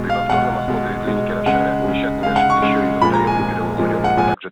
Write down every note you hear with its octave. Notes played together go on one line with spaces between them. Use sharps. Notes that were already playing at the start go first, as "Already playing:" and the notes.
Already playing: B2 G#3
F5
B2 G#3 F#5
B2 G#3
B2 G#3
C#3 G#3 F#5
C#3 G#3
C#3 G#3 F5
F#5
C#6
C#3 G#3
A#2 F3 G#3 B5
A#5
G#5
A#2 F3 G#3
A#2 F3 G#3
F#5
A#2 F3 G#3 G#5